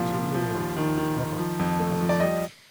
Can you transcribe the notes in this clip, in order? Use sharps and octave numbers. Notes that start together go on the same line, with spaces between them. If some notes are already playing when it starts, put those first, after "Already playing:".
Already playing: C2 A#2 F3 F5
A#2
F3
D#2
D#3
D#3
D#3
F3
F2
A3
F3
D5
G3 D#5